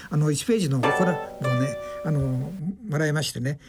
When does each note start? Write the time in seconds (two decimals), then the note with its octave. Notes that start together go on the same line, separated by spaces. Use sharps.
0.83 B2 F#3 G3 A4 A5
1.44 D5